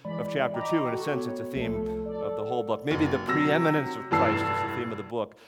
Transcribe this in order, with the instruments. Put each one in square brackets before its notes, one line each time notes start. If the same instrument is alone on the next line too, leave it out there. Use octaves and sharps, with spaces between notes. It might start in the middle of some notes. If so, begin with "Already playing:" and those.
[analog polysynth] E3 G#3 D5 B5
D#5 G5 A#5 B5 D6
F#4 A4
B3 C#5
C2 F3 A3 A4
A4 D5
[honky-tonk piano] F#1
C3 F#3 E6 A#6
F1 G2 E3 A5 E6 C7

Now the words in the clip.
of chapter 2. In a sense, it's a theme of the whole book. Maybe the preeminence of Christ is the theme of the book.